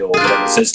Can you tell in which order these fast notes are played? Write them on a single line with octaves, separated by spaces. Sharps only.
G#4 F4 D4 A#3 G4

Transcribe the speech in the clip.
or whatever. So it's